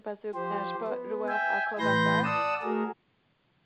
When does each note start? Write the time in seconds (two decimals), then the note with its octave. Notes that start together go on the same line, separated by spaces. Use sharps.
0.34 F3 G4 C5
0.88 B3
1.28 E5 G5 G#5
1.79 A2 E3 B4 C6 G6 A#6
2.24 D5 F#5 A5 D#6 E6
2.62 A3 F#4 G#4 A#4